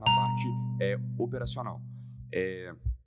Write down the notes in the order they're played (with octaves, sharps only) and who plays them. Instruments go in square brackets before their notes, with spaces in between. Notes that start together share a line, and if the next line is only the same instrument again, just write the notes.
[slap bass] B2 G3 [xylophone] A#5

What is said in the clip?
na parte é, operacional. É,